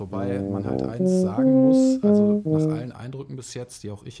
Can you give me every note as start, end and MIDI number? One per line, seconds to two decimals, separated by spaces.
0.11 0.61 43
0.64 0.86 36
1.00 1.27 54
1.38 1.93 60
2.03 2.36 56
2.46 2.78 51